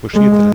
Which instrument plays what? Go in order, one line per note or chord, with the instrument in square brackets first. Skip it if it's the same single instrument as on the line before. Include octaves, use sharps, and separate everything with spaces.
[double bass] G#3